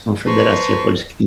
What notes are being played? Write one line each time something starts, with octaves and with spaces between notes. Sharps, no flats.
B4 C5 A5 A#5 C6 C#6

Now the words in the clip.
Konfederację Polski